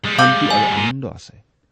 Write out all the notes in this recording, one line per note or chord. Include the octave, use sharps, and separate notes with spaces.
G3 G#3
F5 D6 G6
G#5
A#2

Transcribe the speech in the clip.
শান্তি আৰু আনন্দ আছে।